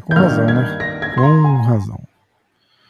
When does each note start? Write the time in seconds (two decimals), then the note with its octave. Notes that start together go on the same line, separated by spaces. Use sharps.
0.11 G6
0.16 G2 D#3 A#3 D#4 F6
0.48 G#6
0.80 A#6
1.02 G#6
1.18 C6
1.23 A#5
1.44 G#5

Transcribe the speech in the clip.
Com razão, né? Com razão.